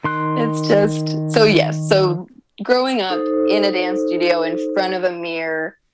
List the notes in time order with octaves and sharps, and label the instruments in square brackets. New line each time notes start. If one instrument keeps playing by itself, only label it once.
[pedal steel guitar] D#3 C6 F#6
[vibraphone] D#4 A4 C5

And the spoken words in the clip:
it's just so yes. So growing up in a dance studio in front of a mirror,